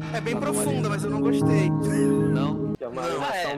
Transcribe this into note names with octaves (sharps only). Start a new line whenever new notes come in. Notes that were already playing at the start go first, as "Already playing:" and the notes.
Already playing: D#3
G#3 C#4
D#3
G#3 C#4
D#3
G#3 C#4
D#3
G#3